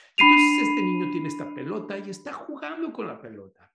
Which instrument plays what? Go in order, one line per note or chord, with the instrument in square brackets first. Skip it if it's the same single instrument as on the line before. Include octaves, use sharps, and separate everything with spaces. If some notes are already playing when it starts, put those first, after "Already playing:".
[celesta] D4 B5 C7 D#7 F7